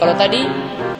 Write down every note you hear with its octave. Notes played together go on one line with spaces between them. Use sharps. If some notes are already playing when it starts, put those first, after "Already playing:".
C3 G3 C4
E4 G#4
C#3 F#3
C4
B2 A#3 F4 G4